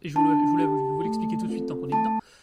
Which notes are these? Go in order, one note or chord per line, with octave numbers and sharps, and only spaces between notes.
D4 A5
G4
A3
C4 F4 A4
A3 A5